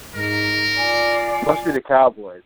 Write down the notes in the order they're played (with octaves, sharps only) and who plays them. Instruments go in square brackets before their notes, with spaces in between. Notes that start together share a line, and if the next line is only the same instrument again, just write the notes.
[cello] G#2 [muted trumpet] A#4
[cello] F4 D5 [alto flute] G#5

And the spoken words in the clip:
Must be the Cowboys.